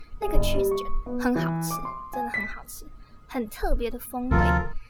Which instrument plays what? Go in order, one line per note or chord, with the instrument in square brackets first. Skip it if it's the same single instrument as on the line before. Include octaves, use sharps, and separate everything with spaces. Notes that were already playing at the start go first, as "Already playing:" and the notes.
[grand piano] G#4
F#1
G3
C#6
B3
E3
D6
C6
G#5
B6
[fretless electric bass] D2 C3 F3 [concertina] F4 A4 A#4